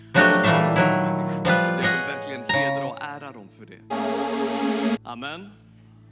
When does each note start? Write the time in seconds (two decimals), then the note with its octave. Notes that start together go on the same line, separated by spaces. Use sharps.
0.14 F3 F#3 A3 D4 F#4 G4
0.43 A#2 E3 G3 A3 E5 F5
0.76 D#3 F#3 E4
1.45 F3 G3 F4 B4
1.82 G#4 C#5 D#5 F#5
2.49 C#3 A#5
3.90 A3 A#3 C#4 G#4